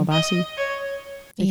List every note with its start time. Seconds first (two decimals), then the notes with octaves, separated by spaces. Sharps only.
0.12 D#5
0.57 C#5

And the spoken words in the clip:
jeg bare sige. Det Enig.